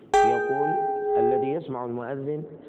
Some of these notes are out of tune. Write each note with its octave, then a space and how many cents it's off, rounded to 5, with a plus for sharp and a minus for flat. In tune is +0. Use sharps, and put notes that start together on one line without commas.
G#4 +0 G5 +0